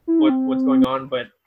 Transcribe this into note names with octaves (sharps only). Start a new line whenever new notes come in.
E4
D#4
C4